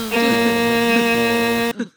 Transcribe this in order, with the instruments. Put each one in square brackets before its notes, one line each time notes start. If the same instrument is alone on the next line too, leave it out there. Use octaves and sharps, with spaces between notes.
[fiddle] A#3